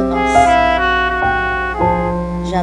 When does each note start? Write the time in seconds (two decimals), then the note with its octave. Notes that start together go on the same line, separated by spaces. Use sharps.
0.14 G#4
0.46 E4
0.78 F#4
1.10 F#4
1.74 G#4